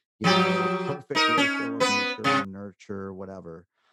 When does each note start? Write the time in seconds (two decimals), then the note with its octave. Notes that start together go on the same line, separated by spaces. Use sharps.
0.24 F3 F#3 G4
1.15 D#4 A#4
1.38 C#4
1.80 B3 B4
2.24 C3